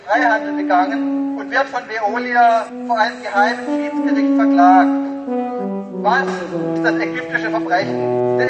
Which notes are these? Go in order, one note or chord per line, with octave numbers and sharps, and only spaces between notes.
D4
C#4
B3
B3
B3
D4
C#4
B3
G3
F#3
E3
E3
B2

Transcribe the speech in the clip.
Freihandel begangen und wird von Veolia vor einem geheimen Schiedsgericht verklagt. Was ist das ägyptische Verbrechen? Der